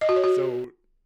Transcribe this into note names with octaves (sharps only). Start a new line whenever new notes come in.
D#5
F#4
C#5
F#4